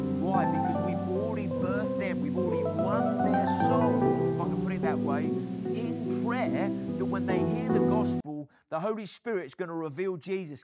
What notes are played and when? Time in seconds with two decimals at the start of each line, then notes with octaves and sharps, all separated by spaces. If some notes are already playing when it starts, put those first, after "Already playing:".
Already playing: F#2 D3 G3 C4
0.34 G2 E3 A3 C4 G5
0.44 A5
0.55 G5
0.65 F#5
0.75 G2 F#3 C4 D5
1.15 G2 E3 B3 C5
1.51 C5
1.56 E2 B2 G3 C4 B4
1.70 B4
1.84 C5
1.98 G2 F#3 B3
2.38 G2 E3 A3 C5
2.48 A4
2.52 B4
2.65 E5
2.79 B2 G3 B3 E5
2.93 D5
3.00 F#5
3.06 E5
3.20 G2 F#3 C4 F#5
3.34 G5
3.47 A5
3.60 A2 E3 B3 G5
3.71 C5
3.81 B4
3.92 A4
4.01 C2 C3 E3 G4
4.43 D2 D3 F#3
4.83 A2 G3 B3 G4
5.04 E4
5.24 B2 F#3 A3 C4 F#4
5.66 A2 E3 B3 F#4
5.85 E4
6.06 A2 G3 B3 F#4
6.46 C2 B2 G3 C4 E4
6.88 G2 E3 B3
7.29 F#2 E3 A3 F#4
7.69 G2 E3 B3 F#4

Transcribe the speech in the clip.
Why? Because we've already birthed them. We've already won their soul, if I can put it that way, in prayer that when they hear the gospel, the Holy Spirit's going to reveal Jesus,